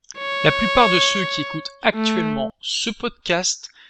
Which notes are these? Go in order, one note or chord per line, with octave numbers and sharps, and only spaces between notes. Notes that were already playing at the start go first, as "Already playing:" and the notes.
C#5
A3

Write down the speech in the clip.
La plupart de ceux qui écoutent actuellement ce podcast